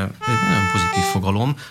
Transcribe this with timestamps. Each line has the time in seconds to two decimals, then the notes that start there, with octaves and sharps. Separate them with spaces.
0.23 A4
0.93 G4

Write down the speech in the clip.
egy nagyon pozitív fogalom.